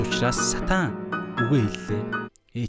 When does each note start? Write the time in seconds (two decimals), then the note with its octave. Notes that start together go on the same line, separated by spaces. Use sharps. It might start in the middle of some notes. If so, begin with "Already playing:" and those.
Already playing: B1 A#2 F#3 B5 D#6
0.11 B1 F#6
0.25 E6
0.36 A#2 F#3 D#6 F#6
0.62 A#1
0.87 G#2 F#3
1.12 A#1 D#6 F#6
1.37 G#2 F#3 E6 G#6
1.62 B1
1.88 A#2 G#3
2.12 D#6 F#6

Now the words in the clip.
учраас сатан үгээ хэллээ. Ээ